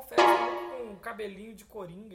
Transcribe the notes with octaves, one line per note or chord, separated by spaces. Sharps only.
F4 D5 G#5 A#5 B5 C#6